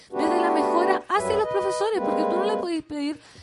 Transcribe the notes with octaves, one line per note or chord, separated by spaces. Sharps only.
A3 B3 D4 F#4 G4 B4
F#2 F#3 G3 B4 E5 G#5
B4 D#5
G3 G#3 A#3 C4 B4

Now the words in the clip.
Desde la mejora hacia los profesores, porque tú no le podéis pedir,